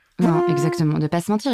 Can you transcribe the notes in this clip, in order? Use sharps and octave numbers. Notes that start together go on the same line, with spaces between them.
A#3
E4
F4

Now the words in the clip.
Non, exactement, de pas se mentir.